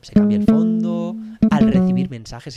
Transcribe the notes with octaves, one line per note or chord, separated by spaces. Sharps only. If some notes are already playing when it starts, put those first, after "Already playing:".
G#3
A3
A3
G#3
A3
F#3